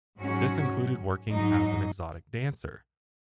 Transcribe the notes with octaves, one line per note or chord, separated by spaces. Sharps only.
G#2 F#3 C#4 F#4 C#5
G#2 F#3 D#4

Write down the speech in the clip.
This included working as an exotic dancer.